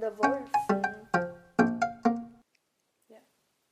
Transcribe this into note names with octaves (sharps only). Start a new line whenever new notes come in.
C#4 G5
G#5
G3
G5
F3 G5
A#1 G5
F5
A#3